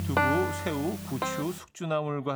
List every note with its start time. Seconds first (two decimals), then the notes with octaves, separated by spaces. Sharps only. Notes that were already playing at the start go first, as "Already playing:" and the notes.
Already playing: F#2 E3 G3
0.17 D4
1.22 C4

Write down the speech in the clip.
두부, 새우, 부추, 숙주나물과